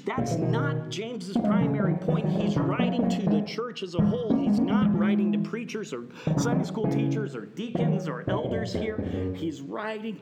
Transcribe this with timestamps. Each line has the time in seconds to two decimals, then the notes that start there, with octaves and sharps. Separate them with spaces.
0.18 A#2 C#3
0.31 E3
0.41 B2 D#3
1.35 A#3
1.44 G#3
1.52 F#3
1.60 C#3 E3
1.80 G#3
1.84 D#3 F#3
2.08 D#3 F#3
2.24 D#3 F#3
2.35 F#3
2.40 E3 G#3
2.56 C#3 E3
2.79 F#3 A#3
2.99 B3
3.03 F#3 A#3
3.27 E3 G#3
3.98 E3 G#3
4.30 A#3 C#4
4.46 G#3 B3
4.58 A#3 C#4
4.70 G#3 B3
4.82 E3 G#3
4.93 E3 G#3
6.27 D#3
6.36 C#3 E3
6.52 D#3 F#3
6.84 C#3 E3
7.75 E3
7.79 D#3 F#3
8.27 G#2 B2
8.44 B2
8.50 F#2 A#2
8.74 E2 G#2
8.98 F#2
9.06 E2
9.13 F#2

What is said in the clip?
That's not James's primary point. He's writing to the church as a whole. He's not writing to preachers or Sunday school teachers or deacons or elders here. He's writing